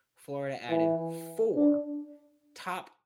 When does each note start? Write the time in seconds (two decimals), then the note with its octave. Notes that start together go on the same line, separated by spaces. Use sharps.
0.69 E3
1.55 D4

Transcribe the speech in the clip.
Florida added four top